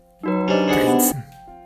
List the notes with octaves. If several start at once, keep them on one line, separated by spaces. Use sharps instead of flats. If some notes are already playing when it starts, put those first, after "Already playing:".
F#3 D#4 F#4 B4
C#4 D4 G4 C5 D#5
D4 G#4 F#5
B3